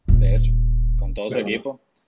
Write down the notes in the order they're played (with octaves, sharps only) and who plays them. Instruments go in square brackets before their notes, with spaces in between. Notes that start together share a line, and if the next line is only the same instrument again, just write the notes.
[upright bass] D#1